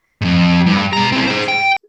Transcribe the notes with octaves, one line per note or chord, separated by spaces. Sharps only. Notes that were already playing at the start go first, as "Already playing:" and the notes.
F2 G#2
G2
B2 A#5
C4 E4
G#4 C5
G5